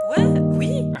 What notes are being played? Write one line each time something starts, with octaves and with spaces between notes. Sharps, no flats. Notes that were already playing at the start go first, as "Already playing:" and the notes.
Already playing: D#5
G2 D#3 G3 A#3